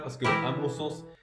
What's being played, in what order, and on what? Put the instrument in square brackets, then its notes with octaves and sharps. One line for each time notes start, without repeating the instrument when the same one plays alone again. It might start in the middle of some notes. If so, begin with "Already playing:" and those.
[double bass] E3 [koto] E4 G4 A#4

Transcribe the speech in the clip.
Parce que à mon sens,